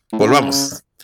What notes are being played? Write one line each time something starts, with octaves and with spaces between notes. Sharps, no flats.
A2
C3
D3
C#3